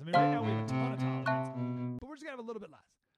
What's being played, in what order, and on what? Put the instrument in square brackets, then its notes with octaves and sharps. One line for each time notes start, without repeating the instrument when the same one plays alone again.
[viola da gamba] D3 [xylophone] C5 F5 A5 C6 F6
[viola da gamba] A2
C3
C3
[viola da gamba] C3 [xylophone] E5 A5 C#6 F#6
[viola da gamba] B2